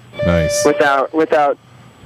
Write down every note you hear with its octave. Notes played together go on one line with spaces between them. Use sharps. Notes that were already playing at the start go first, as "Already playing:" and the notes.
D5